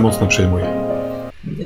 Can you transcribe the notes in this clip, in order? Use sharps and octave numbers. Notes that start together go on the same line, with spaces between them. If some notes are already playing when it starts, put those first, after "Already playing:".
A#2 G3 C4 F4 G#4 D#5
A#2 G3 C4 F4 G#4 D#5
D5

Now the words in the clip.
mocno przejmuję. Nie